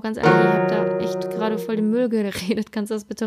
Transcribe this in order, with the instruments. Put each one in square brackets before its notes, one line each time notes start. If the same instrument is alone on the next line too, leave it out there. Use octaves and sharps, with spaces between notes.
[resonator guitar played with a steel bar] D#3 F#3 [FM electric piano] F3 A#4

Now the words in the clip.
ganz ehrlich, ich habe da echt gerade voll den Müll geredet, kannst du das bitte